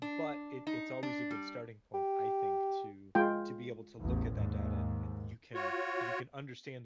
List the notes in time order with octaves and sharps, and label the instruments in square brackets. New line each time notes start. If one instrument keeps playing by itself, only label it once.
[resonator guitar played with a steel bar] D4
D#4
D4
G3
[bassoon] G4
[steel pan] G#3 F4 G5
[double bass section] A1 E2
D#2 G#2
[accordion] F4 F#4 C#5